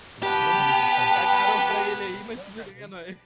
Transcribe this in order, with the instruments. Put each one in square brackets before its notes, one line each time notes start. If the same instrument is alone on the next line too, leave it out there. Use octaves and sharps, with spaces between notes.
[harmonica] B3 B4 [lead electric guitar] G4 [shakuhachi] A5